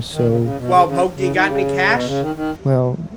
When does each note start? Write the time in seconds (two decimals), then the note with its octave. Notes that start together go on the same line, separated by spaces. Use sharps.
0.12 D#3
0.26 C#3
0.41 C#3
0.57 B2
0.71 C#3
0.86 C#3
1.16 C#3
1.26 E3
1.31 D#3
1.46 C#3
1.90 B2
2.05 C#3
2.21 D#3
2.35 D#3